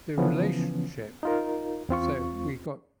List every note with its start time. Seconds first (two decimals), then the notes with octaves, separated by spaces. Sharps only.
0.17 C#3 E3 F3 B3 C#4
1.23 D#4 F4 A#4
1.89 E2 C4 F4 C#6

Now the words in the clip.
The relationship, so we got